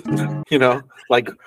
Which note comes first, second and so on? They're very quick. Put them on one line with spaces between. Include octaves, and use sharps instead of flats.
A#3 D#4 D3 G3